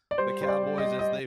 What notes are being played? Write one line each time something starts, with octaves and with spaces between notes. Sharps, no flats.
D5
G3 C5
G3 C5
D5
G3
D#5
G3
D#5